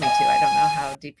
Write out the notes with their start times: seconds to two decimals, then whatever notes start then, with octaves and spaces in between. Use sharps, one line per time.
0.03 G#5